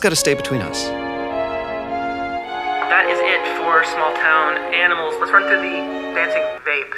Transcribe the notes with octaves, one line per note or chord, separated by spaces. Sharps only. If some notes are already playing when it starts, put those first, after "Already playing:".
A#3 C#4 F4 G#4 C#5
D5
E5
F5
D4 F4 G#4 F#5
C5
B4
B4
B4
C5
C#4 F#4 A4
A#4
D5
D#5
D#5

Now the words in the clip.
got to stay between us. That is it for small town animals. Let's run through the dancing vape